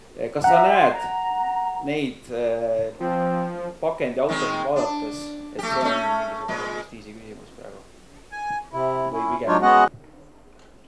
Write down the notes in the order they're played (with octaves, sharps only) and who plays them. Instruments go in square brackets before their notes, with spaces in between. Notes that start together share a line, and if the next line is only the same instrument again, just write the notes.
[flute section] E5 A#5 [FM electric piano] F#5
[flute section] C6
A#5
[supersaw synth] F3 [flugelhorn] C4
[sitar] D#3 G#3 C4
D4
A3 G4
A3 C#4
A#2 G#3
[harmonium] G#5
C3 E4
C#4 E4
F#3 D4 D#4 F4 C#5
G#3 B3 C#4 F#4 D#5 F#5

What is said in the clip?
kas sa näed neid äh, pakendiautosid vaadates, et see on mingisugune prestiiži küsimus praegu? või pigem